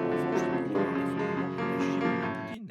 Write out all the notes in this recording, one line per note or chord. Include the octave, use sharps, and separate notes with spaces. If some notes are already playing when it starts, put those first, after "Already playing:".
Already playing: F2 D3 F#3 A3
D3
F#3 A3
F2 C#3
G#2
G2 F3 G#3
F#2
F#2 C#3
F3 G#3
C#3
F3 A#3
C#3
F3 A#3
A2